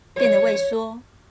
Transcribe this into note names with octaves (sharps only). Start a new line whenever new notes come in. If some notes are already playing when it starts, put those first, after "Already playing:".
C#5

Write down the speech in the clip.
变得畏缩。